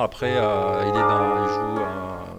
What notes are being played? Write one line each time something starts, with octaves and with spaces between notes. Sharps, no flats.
G#2 G#4
D4 A#4 D5
C#4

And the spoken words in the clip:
Après, il joue,